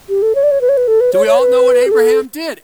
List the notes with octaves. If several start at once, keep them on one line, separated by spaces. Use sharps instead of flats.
G4
A4
C#5
D5
C#5
B4
C#5
B4
A4
B4
C#5
C#5
B4
G4
A4